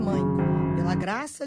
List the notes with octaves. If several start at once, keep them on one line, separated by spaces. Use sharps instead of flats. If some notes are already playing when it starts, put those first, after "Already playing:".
Already playing: G#1 F#2
C#3
G#1
F#2